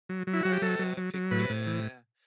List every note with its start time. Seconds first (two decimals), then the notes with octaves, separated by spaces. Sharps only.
0.09 F#3
0.27 F#3
0.33 E4
0.43 F#3 F#4
0.53 G4
0.62 F#3 A4
0.79 F#3
0.97 F#3
1.14 F#3
1.31 A2 B4
1.50 A2
1.67 E3